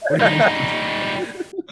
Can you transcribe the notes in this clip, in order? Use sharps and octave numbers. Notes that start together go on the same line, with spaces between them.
G3 D#4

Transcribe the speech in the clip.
お願いします。